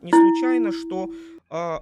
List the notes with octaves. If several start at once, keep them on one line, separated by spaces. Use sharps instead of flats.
E4